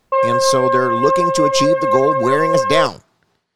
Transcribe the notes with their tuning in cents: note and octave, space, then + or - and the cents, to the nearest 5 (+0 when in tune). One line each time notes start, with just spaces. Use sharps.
C5 +35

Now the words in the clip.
And so they're looking to achieve the goal of wearing us down.